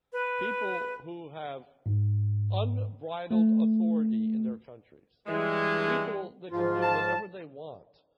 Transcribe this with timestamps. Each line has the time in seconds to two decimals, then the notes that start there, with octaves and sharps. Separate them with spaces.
0.13 B4
1.86 G#2
3.31 A3
5.26 G2 E3 G#3
6.51 G#2 F3 F4
6.82 A5